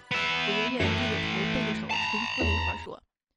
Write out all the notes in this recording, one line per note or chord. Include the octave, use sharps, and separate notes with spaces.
B3 E5
F#2 E3 A3
A5 A#5
E2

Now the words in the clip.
我爷爷低着头，背着手，沉思了一会儿，说